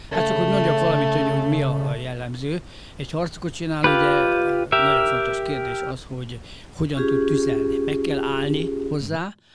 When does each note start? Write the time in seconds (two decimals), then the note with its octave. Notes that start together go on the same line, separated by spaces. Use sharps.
0.11 C#3 A3
3.84 F4 G4 B4
4.72 G4 A#4 E5
6.96 C#4 F4 G4 G#4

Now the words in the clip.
Hát csak hogy mondjak valamit, hogy, hogy mi a, jellemző. Egy harckocsinál ugye nagyon fontos kérdés az, hogy hogyan tud tüzelni. Meg kell állni hozzá,